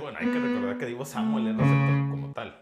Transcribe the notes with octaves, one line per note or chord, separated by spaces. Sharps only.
B3
A3
C#3